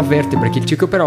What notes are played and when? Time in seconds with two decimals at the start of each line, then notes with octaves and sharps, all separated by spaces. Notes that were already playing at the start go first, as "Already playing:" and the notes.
Already playing: F#2 A#5
0.36 F3 A5